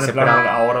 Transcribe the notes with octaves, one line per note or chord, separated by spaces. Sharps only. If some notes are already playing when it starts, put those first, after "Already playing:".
E4